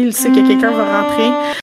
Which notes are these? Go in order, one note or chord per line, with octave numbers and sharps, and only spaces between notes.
C4
D4